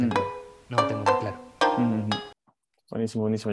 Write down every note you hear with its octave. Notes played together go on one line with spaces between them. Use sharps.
G#4 B4
C#3 D5
B3 C5 A5
D#3 F3 D4
G#4